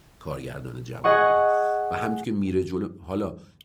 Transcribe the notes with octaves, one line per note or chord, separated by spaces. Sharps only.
G#4 D#5 F#5 C#6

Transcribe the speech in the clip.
کارگردان جوان بوده. و همینطور که میره جلو حالا